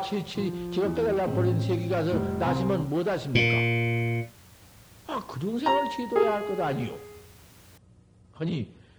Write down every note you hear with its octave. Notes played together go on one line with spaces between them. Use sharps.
F3
E2
A1 G#3 C4 C#4
F1 G3
C2 C4 C5 G#5 A#5
A#2
A#5
G#4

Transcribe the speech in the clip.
지, 지, 지가 깨달아 버린 세계 가서 나시면 뭐 하십니까? 아, 그 중생을 지도해야 할것 아니요. 아니,